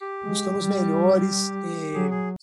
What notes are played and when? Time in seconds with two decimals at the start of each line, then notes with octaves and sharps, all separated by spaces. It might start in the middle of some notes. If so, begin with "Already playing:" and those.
Already playing: G4
0.23 G#3
0.57 G3
1.94 F#3 G#4
2.11 G#4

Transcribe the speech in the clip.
buscando os melhores é,